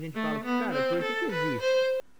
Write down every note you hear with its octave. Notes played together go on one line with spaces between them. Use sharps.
A3
B3
C4
A4
B4
C5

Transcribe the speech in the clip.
gente fala, cara, por que que existe?